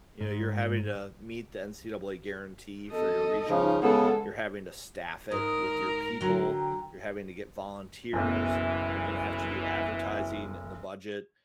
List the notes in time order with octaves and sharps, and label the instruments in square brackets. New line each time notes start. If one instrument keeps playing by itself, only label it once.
[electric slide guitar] G#2
[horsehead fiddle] A4 D#5
[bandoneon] C#3 F3 [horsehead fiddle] D#4
[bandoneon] C#3 B3 [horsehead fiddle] G#3 A4
[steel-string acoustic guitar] G#2 [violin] A#4 [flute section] D#6
[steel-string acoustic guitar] D3 F#3 [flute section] G5 A#5
[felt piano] F#1 B1 [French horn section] E3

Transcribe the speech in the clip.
You know, you're having to meet the NCAA guarantee for your regional. You're having to staff it with your people. You're having to get volunteers. You're going to have to do advertising in the budget.